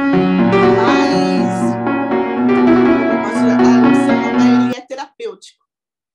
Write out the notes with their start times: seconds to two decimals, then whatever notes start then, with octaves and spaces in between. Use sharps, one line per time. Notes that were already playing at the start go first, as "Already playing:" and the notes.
Already playing: C#4
0.13 F#3
0.38 A#2
0.52 G4
0.63 A#2 F#4
0.87 C#4
1.12 F#3
1.37 A#2
1.61 A#2
1.87 C#4
2.11 A#3 F#4
2.36 B2
2.49 G4
2.57 B2 F#4
2.67 E4
2.76 F#4
2.85 C#4 E4
3.10 A#3
3.35 B2
3.59 B2 F#4
3.84 C#4
4.09 A#3
4.34 B2